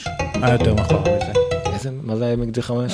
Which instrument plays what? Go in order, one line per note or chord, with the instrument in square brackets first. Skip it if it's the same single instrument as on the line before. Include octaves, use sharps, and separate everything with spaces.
[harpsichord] F5
C#4
D#4
A#3
E2
E5
D#3
F3
F#5
B4
E5
G#4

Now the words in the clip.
מה יותר מכוער מזה? איזה מה זה היה מגדי 5?